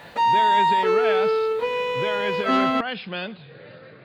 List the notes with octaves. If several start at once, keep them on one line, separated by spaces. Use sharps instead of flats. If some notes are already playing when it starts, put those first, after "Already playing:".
A#5
A4
B4
C4 E5